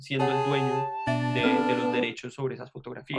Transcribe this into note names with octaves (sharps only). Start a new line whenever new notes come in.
G4 G#4 C#5 F#5 A5
B2 D4 E5 A6
B3 C4 A4 F6